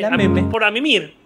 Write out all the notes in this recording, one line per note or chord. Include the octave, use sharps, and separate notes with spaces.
F#2 C#3 G#3